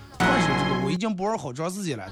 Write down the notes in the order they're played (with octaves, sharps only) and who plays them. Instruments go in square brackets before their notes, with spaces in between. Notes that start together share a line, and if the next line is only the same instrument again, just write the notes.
[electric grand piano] A#1 [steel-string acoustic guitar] F#3 A#4 [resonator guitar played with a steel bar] E4 F#5 [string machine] G#5 C6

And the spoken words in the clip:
快手这个我已经不玩好长时间了。